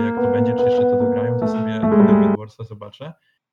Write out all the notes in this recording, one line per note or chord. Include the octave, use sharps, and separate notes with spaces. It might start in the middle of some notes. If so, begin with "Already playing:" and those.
Already playing: A#3
B3
A#3
B3
B3
A#3
A3
A3
G#3
G3
G#3